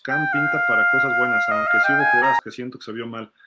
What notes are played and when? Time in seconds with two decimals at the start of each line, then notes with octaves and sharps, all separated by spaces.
0.10 G5
0.33 F5
1.51 D#5
1.68 F5
1.84 G5
2.00 G#5
2.23 A#5